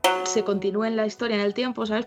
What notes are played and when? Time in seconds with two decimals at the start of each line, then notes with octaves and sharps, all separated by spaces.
0.04 F#3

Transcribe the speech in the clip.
se continúe en la historia en el tiempo, ¿sabes?